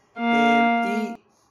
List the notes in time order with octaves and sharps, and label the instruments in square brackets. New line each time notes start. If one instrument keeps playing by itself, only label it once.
[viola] A#3 F5